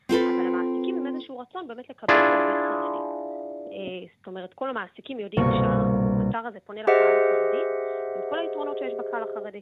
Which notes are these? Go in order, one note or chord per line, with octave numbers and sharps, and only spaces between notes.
C4 F4 A4 B4
D4 E4 F4 G#4
G1 C2 B2 A#3 B3 C#6
G4 G#4 C5 D#5 E5 F#5